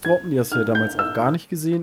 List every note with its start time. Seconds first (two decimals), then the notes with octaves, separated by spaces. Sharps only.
0.05 G#6
0.52 F6
0.75 G6
0.99 E6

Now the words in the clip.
droppen. Die hast du ja damals auch gar nicht gesehen.